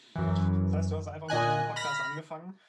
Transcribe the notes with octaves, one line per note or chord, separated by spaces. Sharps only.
F#2 E3
A#2 D#5 G#5 F#6
B5 F6 A#6 B6